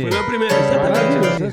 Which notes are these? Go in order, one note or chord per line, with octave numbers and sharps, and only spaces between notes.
A#4 B4 C6
C#3 G3 A4 C#5 A5
E3 E4 B4 D#5 F5 G5
D5 F5 G5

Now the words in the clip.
Foi a minha primeira, exatamente essa isso é aí.